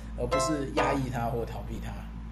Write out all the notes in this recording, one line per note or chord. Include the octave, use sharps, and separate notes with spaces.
F3 C5 E5
G#3 B3 D4